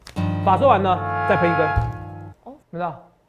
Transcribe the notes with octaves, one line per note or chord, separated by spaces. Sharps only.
G2 D#3 F3
A3 F5 G#5